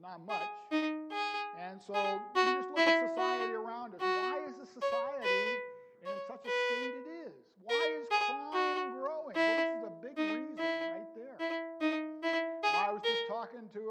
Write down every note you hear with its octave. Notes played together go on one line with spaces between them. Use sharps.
G#4
D#4
G#4
G#4
F#4
E4
F#4
F#4
C#5
B4
C#5
B4
A#4
G#4
F#4
E4
D#4
E4
E4
D#4
E4
G#4
A#4